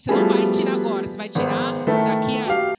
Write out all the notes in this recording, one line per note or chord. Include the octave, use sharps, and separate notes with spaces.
F3 G3 A3 B3 F#4 G#4
G#1 G#2 B3 C5
D#3 A3 E4 A4 B4
F#4 G4 F5